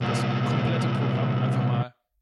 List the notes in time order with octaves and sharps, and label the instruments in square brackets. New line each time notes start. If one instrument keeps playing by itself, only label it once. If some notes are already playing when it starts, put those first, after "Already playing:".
[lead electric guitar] C2 A#2